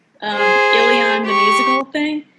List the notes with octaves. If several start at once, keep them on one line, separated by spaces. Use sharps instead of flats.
G#4 C5
G4 C#6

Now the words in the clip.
um, Elián the musical thing,